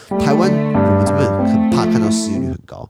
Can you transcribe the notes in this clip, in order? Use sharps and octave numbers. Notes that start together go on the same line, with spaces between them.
G3 A3
D3
G2
G2
A3 C4
F3
E4
C3